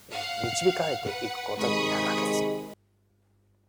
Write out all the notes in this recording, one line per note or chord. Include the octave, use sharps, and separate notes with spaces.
F5 F#5
B4 F#5
C3 D#3 G#3 B5 C#6 D#6